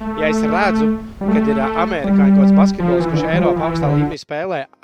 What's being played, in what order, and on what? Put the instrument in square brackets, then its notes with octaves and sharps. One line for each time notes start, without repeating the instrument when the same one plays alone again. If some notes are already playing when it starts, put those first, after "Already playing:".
Already playing: [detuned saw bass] A3
G3
A3
G3
F3
E3
D3
E3
G3
F3
E3
D3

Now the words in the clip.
ja es redzu, kad ir amerikāņu kaut kāds basketbols, kurš Eiropā augstā līmenī spēlē,